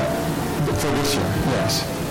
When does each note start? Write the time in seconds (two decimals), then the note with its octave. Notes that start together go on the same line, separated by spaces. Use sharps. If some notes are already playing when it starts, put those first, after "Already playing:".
Already playing: D#2
0.09 D3 F3 A#3
0.24 D#2
0.39 D3 F3 A#3
0.55 G#2
0.70 G3 D4
0.86 G#2
1.00 G3 D4
1.17 F2
1.32 C3 D#3
1.47 F2
1.62 C3 D#3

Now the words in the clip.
For this year, yes.